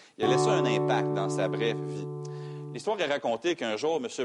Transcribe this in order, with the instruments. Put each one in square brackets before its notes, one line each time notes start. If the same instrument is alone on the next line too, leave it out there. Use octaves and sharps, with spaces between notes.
[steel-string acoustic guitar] D3 F#4